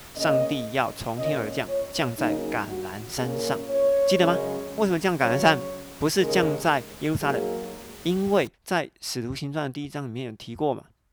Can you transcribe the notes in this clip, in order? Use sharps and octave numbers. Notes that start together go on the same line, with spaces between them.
C#3 A#3 C#4 D#5
A#2 A#3 C#4 D#5
C#5
C#3 F#3 A#3 D#4
F#4
A#2 A#3 C#4 G#4
C#5
F#2 C#3 G#3 C#4
C#3 F#3 C#4 C#5
D#2 C#3 G#3 A#4
G#2 F#3 A#3 G#4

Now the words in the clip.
上帝要从天而降，降在橄榄山上，记得吗？为什么降橄榄山，不是降在耶路撒冷？因为在使徒行传的第一章里面有提过嘛，